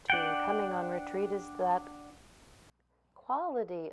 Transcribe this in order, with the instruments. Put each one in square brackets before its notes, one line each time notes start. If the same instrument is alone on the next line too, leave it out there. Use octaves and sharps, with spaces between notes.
[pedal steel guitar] D4 F#5 G5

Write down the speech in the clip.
to in coming on retreat is that quality